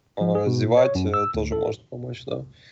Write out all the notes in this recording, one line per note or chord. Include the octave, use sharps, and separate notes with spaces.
F3
G#4
B2
A#2
C#5
F#2
E6
D2
A4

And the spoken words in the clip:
зевать тоже может помочь, да.